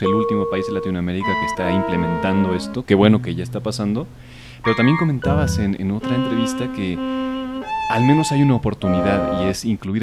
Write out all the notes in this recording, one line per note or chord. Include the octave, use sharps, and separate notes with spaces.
A#4 C#6
A3 B5
E4 A#4
F2 A3
G#3 C#4
B2
A#5 C#6 D6 G#6 A#6 C7
E2 G2 B4 F#6
C4
C4
A5
D2 C4 D#5